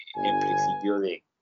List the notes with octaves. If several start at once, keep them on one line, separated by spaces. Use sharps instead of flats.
G1 G#5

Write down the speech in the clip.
en principio, de